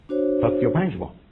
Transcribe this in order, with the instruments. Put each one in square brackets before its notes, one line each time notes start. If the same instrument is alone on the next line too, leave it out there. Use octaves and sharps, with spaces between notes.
[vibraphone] D4 F#4 C5 C#5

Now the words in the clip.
تا 35 ماه.